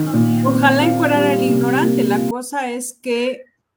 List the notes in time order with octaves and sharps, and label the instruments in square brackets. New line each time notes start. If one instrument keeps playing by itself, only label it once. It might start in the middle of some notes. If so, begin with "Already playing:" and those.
Already playing: [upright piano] D#3
A#2
C4
F4
G3
C3
A#3
F4